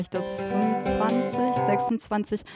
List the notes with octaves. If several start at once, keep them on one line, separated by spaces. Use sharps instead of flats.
G3 C4
G3
B3
D3
G3 C4
D3 C4
D3 B3
C3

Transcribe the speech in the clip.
ich das 25, 26,